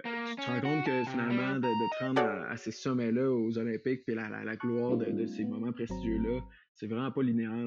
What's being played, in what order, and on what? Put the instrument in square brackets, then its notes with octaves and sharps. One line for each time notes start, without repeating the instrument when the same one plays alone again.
[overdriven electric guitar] A#3
C#4
F#4
A5
C3
G3
A#5
D#5
[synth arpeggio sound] F#4 G#4 A4 C#5 D5 F#5
[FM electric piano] A5 C#6 F#6
G3 A3 B3 C#4 D#4 F4
B3
G#1 F#3 C4 A#5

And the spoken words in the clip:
tu te rends compte que finalement, de, de te rendre à, ces sommets-là aux Olympiques, puis la, la, gloire de, de, ces moments prestigieux-là, c'est vraiment pas linéaire.